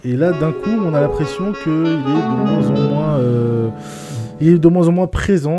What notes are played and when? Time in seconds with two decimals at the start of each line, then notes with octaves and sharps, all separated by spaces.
0.23 E4
0.32 C#4 F#4
0.55 G#4
0.63 C#4
0.77 A4
0.93 B3
1.01 G#4
1.23 C#4
1.53 C#4
1.84 D4
2.05 G#4
2.14 A3 F#4
2.38 G#3
2.45 G#4
2.50 E3
2.60 D3
2.76 A4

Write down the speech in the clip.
Et là, d'un coup, on a l'impression qu'il est de moins en moins, euh, il est de moins en moins présent.